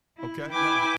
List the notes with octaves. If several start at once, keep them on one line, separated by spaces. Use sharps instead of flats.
E4
E4 B4 G5 G#5 D6